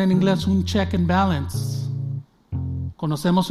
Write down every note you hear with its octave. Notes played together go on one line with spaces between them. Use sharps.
D#3 A#3
F2
A2 C#3
F2 C3